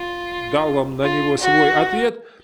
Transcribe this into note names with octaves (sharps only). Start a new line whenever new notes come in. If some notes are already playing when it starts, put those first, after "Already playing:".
Already playing: F4
F4
F#4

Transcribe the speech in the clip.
дал вам на него свой ответ,